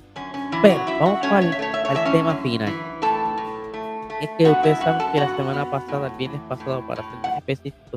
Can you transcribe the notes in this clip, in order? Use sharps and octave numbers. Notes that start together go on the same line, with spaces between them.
F#2 C#4
C#4
F#2 E3 E4
F#3 F#4
F#2 E4 E5
F#4 F#5
A3 C#4 C#5
C#5
E5
A3 C#5
E5
C#5
E3 E5
C#4 C#5
F#2
E3
A2 A4 A5
A2
A3
A3
B3 F#4 F#5
E4 E5
F#2 F#4 F#5
A4 A5
B3 F#4 F#5
B3
A2
E3
A2
A2
F#5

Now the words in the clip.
Pero vamos para el, tema final. Es que ustedes saben que la semana pasada, el viernes pasado, para ser más específico,